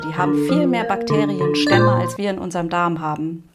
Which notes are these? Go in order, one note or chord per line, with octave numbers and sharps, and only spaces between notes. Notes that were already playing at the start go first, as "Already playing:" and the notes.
Already playing: A#4
D3
F3
A#3
D3
D3
D5
A#2 C5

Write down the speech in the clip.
Die haben viel mehr Bakterienstämme, als wir in unserem Darm haben